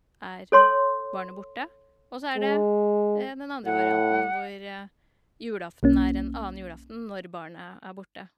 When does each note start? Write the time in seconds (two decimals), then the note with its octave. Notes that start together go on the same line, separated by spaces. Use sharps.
0.52 A4 C#5 C6
2.36 G#3
3.66 A2 F#5
5.83 B1 A#3 C#4